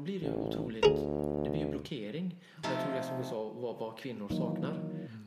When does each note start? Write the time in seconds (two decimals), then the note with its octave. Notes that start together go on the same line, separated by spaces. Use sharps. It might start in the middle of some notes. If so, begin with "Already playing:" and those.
0.22 A1
0.83 D2 G#4 A#4
2.63 C3 F3 A3 D#4 F4 A4
4.30 D#3 E3 F#3 A#3 D#4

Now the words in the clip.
blir det otroligt det blir en blockering. Och jag tror det som du sa, vad, vad kvinnor saknar mm.